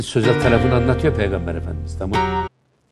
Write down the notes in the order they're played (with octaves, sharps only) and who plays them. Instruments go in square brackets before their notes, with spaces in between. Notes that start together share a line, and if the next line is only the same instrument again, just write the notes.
[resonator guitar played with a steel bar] D3 B3 A#4
[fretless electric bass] E1 [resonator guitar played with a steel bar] A#3 C4 G4
[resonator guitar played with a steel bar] F#3 G4 A#5